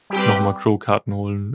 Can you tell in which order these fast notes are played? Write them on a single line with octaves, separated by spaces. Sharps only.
G3 G4 C4 B4